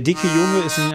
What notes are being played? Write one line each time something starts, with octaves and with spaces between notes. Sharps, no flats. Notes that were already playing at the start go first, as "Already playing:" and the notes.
D#3
D#4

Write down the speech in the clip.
dicke Junge ist in den